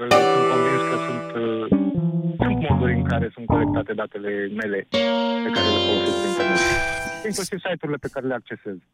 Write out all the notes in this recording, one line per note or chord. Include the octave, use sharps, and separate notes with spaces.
E3 G4 C#5 D5 F#5
G3 C#4 D4
E3 F3
A#1 F#3 B3
F2 C#3 F#3 A#3
D1 G1 C4 D4
A#3 C#5
F#2 G3 A3 C4 F4
E3 E4 E5 G5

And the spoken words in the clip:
uh, sunt convins că sunt, uh, sunt moduri în care sunt colectate datele mele pe care le folosesc pe internet. Inclusiv site-urile pe care le accesez.